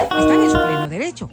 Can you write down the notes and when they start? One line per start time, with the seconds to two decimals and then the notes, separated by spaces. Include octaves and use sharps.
0.11 D#4 F#4 A#4 D#5
0.55 F4